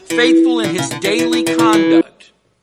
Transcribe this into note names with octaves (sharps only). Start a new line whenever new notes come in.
E3
D3
C#3
D3
E3
E3
D3
E3
D3
E3